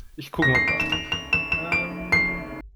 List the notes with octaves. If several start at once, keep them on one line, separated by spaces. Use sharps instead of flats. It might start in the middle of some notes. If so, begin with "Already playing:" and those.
A#6
C7
D7
E7
F7
F7
E7
E7
D7
C7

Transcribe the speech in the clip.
Ich guck mal gerade. Ähm,